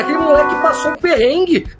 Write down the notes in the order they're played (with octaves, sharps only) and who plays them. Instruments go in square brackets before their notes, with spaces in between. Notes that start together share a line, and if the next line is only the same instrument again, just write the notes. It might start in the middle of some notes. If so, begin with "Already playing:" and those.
Already playing: [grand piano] C4 [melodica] F#4
[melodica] D4
B4
D#5